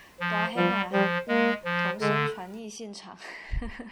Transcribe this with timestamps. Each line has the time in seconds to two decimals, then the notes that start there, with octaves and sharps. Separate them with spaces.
0.20 F3
0.56 F3 G3
0.92 F3 G3
1.28 G#3 A#3
1.65 F3
2.01 D3 G#3